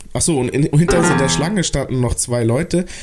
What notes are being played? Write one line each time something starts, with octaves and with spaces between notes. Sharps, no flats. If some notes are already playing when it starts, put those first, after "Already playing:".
C3
A2
F3
E2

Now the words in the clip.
Achso, und in, hinter uns in der Schlange standen noch zwei Leute,